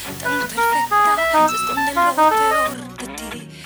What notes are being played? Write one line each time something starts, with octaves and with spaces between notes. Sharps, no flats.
B4
A#4
A#5
G#4
E5
D#4
E6
A5
F4
D#4
A4
D#5